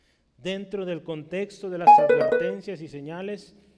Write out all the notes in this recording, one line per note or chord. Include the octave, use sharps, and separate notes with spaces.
G#5
D5
B4
D#5
B4